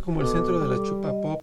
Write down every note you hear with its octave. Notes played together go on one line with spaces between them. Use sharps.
B2 A4 D6
G3
D#5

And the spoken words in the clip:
como el centro de la chupa pop,